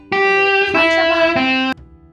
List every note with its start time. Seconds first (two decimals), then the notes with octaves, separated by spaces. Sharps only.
0.12 G4
0.74 E4
1.36 C4